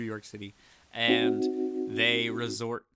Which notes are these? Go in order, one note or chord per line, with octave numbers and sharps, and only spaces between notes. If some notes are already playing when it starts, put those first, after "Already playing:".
C4 D#4 F#4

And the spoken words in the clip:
York City, and they resort